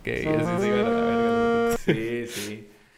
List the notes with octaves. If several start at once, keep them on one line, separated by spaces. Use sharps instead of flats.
D#3
F3
G3
G#3
A#3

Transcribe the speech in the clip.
qué, y así se iban a la verga los Sí, sí.